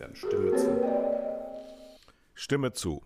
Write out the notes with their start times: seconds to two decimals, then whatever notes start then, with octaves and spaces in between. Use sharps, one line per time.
0.23 F#4 G#4 A#4
0.52 A#3 C4 G4 A#4 B4 C#5
0.83 D5 D#5 G5
1.13 D#5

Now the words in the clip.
werden. Stimme zu. Stimme zu.